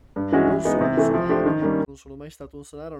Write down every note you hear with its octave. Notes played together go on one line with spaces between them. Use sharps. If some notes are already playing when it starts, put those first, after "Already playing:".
G2
E3 G#3 C#4 F#4
E3
G#3 B3 D#4
C3
E3 A3
F3
A3 D4 G4 C5
D#3
G3 A#3 C#4